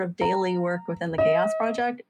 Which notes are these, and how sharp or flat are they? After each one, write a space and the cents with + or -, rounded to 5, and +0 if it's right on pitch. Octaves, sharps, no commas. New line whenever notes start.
A#5 -20
D#5 +40